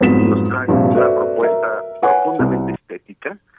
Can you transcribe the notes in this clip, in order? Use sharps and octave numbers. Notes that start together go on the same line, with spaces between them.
F2 G#2 F#3 B3 B6 E7
A#1 G2 C3
F#4 A4 B4 C5 D5 E5
A#4 E5
B4 C#5 F#5 G#5
C2